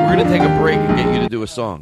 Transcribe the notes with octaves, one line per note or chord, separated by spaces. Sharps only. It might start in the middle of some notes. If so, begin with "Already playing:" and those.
Already playing: G#2 D#3 F4 F5
F2
D4
D#2 G4 G5
G#3
G#3
A#1
G#3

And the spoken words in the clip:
we're going to take a break and get you to do a song.